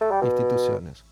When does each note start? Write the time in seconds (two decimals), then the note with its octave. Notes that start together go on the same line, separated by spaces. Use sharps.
0.01 A3
0.11 G3
0.22 B2